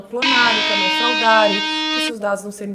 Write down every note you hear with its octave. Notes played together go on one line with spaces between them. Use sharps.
D#4 B5